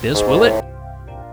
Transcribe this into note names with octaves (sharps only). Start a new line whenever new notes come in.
G#2
G#2
A2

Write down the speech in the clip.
this, will it?